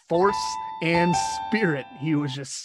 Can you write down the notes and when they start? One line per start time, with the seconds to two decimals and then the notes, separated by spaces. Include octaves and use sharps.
0.14 A5
0.22 B5
0.29 A5
0.94 A5
1.14 G5